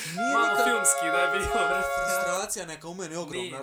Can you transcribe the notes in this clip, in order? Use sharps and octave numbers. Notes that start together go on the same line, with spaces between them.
F5
G#4
F5
C#5
F5
G#4
G#4
F5
C#5
F5
C#5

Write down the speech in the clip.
malo nikad- filmski da je bilo, frustracija neka u meni ogromna Nije.